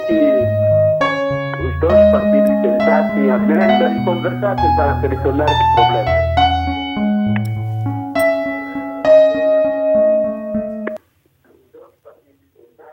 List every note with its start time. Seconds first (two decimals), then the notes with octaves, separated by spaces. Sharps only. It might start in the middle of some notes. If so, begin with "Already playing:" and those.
Already playing: D#5
0.11 A3
0.41 G#2
0.71 D#3
1.00 C#4 C#5
1.30 C#3
1.60 E2
1.90 G#3 D#5
2.20 G#3
2.49 C#4
2.79 G#3 E5
3.09 G#3
3.39 G#3
3.61 E5
3.69 B3 F#5
3.98 B2
4.28 B3
4.58 E2 G#5
4.88 B2
5.18 E2
5.47 B2 A5
5.77 B2 F#5
6.07 E2 E5
6.37 C#4 F#5
6.67 C#4
6.96 G#3
7.26 A2
7.56 A2
7.86 C#4
8.15 C#4 E5
8.46 C#4
8.75 C#4
9.04 C#4 D#5
9.34 C#4
9.65 C#4
9.95 A3
10.24 A3
10.54 A3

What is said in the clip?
que os dois partidos sentassem a mesa e conversassem para solucionar esses